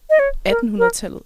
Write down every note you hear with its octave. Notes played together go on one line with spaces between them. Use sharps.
D#5
C#5
A#4
A#4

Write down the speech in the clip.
1800-tallet.